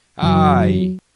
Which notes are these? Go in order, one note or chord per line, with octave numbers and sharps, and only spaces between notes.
F#2 C#3 E3 F#3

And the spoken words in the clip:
¡Ay!